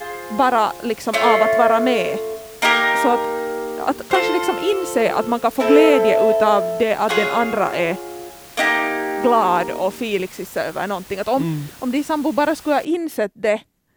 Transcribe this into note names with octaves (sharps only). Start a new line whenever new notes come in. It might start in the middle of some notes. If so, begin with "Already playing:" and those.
Already playing: F4 G#4 C5
A3 C#4 F4
A#3 D#4 G4 A#4
F4 A4 C5
A3 C4 E4 A4
F4 G#4 C#5 F#5
A#3 D#4 G4